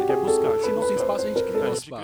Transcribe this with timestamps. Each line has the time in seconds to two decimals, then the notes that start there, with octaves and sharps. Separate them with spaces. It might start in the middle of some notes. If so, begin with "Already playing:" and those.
Already playing: F#4 G4
0.09 G#4
0.27 A4
0.46 A4
0.64 B4
0.82 B4
1.00 C5
1.19 C5
1.36 A#4
1.54 A4